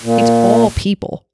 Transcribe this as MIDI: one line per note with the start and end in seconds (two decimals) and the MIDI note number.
0.02 0.63 46